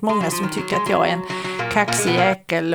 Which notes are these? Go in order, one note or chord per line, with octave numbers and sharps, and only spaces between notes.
G#3
F#3
F3
D#3
F#3
G#3
F#3
F#3
F#3
A#2 A#3
A#2 A#3
G#3
B2 B3
A#2 A#3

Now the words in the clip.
många som tycker att jag är en kaxig jäkel